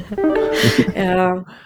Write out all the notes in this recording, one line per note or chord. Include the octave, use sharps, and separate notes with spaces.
G4
D#4
D5
A4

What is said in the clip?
ja